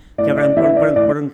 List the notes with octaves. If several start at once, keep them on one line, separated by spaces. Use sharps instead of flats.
A2 D5
D5
E3 E5
D5
A2 D5